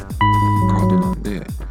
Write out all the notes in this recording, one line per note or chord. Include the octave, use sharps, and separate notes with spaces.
G#2 B5
G#2
F#3
F#3